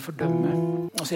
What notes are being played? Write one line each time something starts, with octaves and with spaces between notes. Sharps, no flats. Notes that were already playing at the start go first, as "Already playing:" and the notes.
E3 F4
E3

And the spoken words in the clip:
fordømme altså